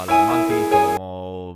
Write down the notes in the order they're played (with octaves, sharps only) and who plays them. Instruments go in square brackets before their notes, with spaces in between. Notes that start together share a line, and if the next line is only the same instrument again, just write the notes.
[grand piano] E4 [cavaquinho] C#5 G#5 D#6
[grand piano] E4
G#4
[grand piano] G#4 [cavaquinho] C#5 G#5 D#6